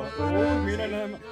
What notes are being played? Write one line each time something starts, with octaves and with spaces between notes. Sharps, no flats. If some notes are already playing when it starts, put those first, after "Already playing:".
F#2 D4
E2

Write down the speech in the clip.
Uy, mira Sí. nada más.